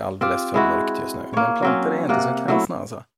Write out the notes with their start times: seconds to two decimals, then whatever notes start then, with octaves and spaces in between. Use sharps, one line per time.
0.21 C4 F4 G4
0.54 G#3 E4 F#4
1.33 A#3 C#5
1.62 F#3 C4 C#4
2.09 C3 A#3 F#5
2.48 F#3 A3 E4